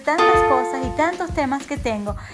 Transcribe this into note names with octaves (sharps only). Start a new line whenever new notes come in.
F4 A4 D#6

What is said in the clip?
tantas cosas y tantos temas que tengo,